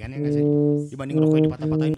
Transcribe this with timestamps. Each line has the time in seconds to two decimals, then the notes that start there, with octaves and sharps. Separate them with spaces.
0.16 D3
1.13 D#3
1.60 D#3